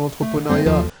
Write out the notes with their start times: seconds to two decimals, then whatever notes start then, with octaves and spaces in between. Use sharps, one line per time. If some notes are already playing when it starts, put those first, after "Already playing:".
0.22 A3
0.37 D3
0.49 A3 C4
0.66 D#2 F3